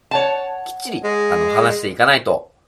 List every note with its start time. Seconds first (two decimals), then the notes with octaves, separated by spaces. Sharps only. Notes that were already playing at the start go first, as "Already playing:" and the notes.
0.11 C#5 F#5 A5
1.04 G#3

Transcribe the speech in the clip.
きっちり、あの、話していかないと